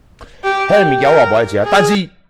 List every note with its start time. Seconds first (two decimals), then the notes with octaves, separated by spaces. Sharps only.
0.44 G4
1.03 A#4
1.64 G#4